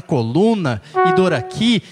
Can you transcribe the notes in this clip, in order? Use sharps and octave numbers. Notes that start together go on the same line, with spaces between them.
F#4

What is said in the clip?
coluna, e dor aqui,